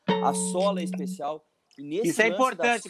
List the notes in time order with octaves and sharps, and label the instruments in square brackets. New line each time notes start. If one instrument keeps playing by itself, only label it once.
[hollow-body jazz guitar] F#3 A4 A#5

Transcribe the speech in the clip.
a sola é especial. Isso é importante, da...